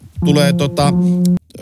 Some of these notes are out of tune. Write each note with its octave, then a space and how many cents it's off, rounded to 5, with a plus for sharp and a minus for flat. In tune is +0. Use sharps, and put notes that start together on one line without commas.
F3 -10
F3 +35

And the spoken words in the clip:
tulee tota,